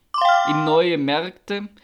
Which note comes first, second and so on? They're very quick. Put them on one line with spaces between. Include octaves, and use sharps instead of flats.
D6 C6 F5 G5 F6